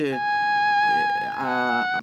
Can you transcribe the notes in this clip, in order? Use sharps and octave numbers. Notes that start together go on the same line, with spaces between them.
G#5
F#5